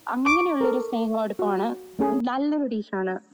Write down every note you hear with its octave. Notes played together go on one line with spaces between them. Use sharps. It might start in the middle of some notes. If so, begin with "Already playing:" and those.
C#6 D6
A4 A#4
F#4
A3 C#4 G#4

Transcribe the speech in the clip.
അങ്ങനെയുള്ളൊരു സ്നേഹം അടുപ്പമാണ്. നല്ലൊരു ടീച്ചറാണ്